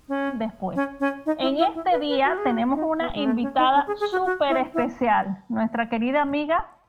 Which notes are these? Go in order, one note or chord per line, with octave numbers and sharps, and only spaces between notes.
C#4
C#4
C#4
D#4
E4
E4
E4
B4
B4
F#4
G#4
F#4
D#4
B3
G#3
A3
C#4
D#4
C#4
G#4
G#4
F#4
F#4
E4
E4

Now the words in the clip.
después. En este día tenemos una invitada súper especial, nuestra querida amiga